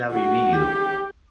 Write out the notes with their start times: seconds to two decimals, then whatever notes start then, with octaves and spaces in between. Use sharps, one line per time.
0.12 F#4
0.53 G4